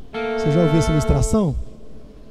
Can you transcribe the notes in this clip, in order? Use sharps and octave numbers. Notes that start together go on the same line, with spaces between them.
A3 A#3 A4